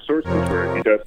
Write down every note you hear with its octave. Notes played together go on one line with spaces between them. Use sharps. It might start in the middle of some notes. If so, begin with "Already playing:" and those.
F2 C3 F3 A#4 C#5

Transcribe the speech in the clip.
sources where he does.